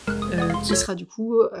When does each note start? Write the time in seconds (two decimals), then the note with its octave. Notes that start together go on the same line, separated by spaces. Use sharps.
0.07 F1 G#3 A#4 F#6
0.22 D#6
0.38 D5 F#5 D#6
0.50 F5 C6
0.69 F4 A4 C#5